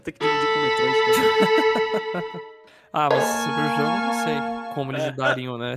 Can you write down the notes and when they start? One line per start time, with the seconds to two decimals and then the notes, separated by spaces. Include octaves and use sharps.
0.21 A4 B5
3.11 A#3 C#5 D#5 F5 G#5 A5 C#6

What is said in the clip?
ter que dividir com o Metroid também. ah, mas sobre o jogo, não sei como eles é. né?